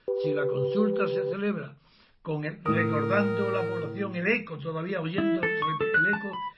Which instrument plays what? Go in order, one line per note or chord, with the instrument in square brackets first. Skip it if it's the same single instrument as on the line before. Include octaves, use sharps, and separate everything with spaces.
[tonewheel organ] G4 B4
[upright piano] A2 D#6 [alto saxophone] A#4
[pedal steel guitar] E4
A4
C#6
A4
F#6
A5
B5